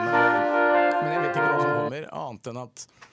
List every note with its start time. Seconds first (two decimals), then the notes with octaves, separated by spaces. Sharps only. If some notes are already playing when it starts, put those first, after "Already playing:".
Already playing: F4
0.13 D4 A#4 D5
0.32 G4
0.53 F4 A#4
0.69 D5
0.74 C5 F5
0.95 F4
1.15 G4 C5
1.35 D3 F4 A#4
1.57 F4